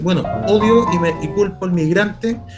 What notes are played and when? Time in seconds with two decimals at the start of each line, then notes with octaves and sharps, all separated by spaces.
0.07 B1
0.24 D#5 F5
0.33 A2
0.42 E5 F#5
0.60 B1 A#5 C6
0.86 E3 A5 B5
1.14 F1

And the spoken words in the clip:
Bueno, odio y, me, y culpo al migrante